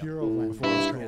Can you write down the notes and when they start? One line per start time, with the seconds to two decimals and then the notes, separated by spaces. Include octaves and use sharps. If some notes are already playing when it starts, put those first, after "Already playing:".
0.21 A2
0.64 G2 E4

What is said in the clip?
Bureau of Land before it was cool.